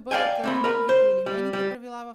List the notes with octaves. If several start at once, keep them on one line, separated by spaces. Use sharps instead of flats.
D5 E5 F5 G5 G#5
A#3 C4 B5
A#4 B5
C5
G3
G3